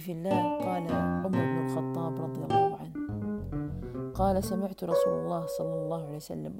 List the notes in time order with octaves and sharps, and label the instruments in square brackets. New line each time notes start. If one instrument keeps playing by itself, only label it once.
[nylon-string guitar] D4
C#4
F2
C3
G4
[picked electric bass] D4
G#2
G#3
F1
D3
F1
B2
C3
A#1
E1
A3
[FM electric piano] B4 C#5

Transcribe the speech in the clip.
في الله قال عمر بن الخطاب رضي الله عنه قال سمعت رسول الله صلى الله عليه وسلم